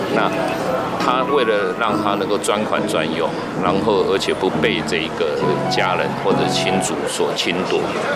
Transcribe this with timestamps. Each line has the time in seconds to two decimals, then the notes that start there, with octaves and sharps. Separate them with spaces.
0.11 D#3 F#3 C#4 G#4 E5
0.31 E5
0.40 F#5
0.69 E6
0.99 D#3 F#3 C#4 G#4 D#6
1.20 B5
1.29 C#6
1.59 D#6
1.84 D#6
1.88 G#2 D#3 A3 E4 E6
2.77 G#2 D#3 A3 E4
3.65 D#2 D#3 A3
4.53 D#2 D#3 A3
5.42 C#2 C#3 F#3 B3 B5
5.55 E5
5.66 F#5
5.76 G#5
5.86 A5
6.30 C#2 C#3 F#3 B3 G#5
6.43 F#5
6.56 E5
6.67 F#5